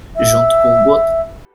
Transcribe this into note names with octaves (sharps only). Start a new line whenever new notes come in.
E5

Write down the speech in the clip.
junto com o Gota.